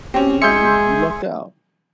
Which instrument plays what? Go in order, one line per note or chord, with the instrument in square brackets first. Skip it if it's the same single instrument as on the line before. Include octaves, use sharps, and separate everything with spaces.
[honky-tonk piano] C4 C#4 [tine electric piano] G4
[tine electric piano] G#3 C#7 [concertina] G#4 [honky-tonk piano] E5 G6 [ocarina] C6